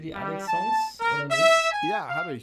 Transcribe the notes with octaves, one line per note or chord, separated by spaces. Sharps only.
G3
A5
A#4
E5
G#5
F5